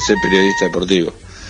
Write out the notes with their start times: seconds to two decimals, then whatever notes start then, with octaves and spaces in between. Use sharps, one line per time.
0.01 B5
0.08 G#5
0.15 A#5